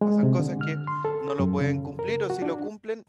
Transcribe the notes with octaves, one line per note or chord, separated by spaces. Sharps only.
G#3
C3
D3
F6
C6
A4
F#2
C#3
A#4
F#4
D4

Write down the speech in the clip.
pasan cosas que no lo pueden cumplir o si lo cumplen